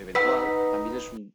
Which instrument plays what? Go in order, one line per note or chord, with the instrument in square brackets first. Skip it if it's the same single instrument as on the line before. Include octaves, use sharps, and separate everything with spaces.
[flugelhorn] D#4 [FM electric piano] B4 [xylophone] F#5 E6 B6